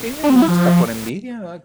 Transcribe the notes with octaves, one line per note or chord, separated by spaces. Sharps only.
D4
C4
B3
E4
F3